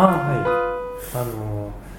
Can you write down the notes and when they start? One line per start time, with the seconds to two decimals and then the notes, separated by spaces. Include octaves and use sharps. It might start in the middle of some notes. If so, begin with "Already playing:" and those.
0.08 F4
0.45 B4 D#6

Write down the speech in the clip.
あはい。あの